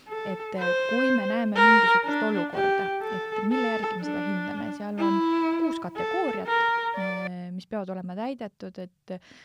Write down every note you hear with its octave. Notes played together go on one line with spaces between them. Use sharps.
A4
C5
A#4
D4
G4
A4
A4
D4
E4
A4
A#4
D5